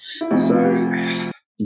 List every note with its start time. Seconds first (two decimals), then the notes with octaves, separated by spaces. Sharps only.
0.21 E4
0.31 D2 C3 F3 D#4
0.42 E4
0.52 F4
0.64 G4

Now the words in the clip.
So, you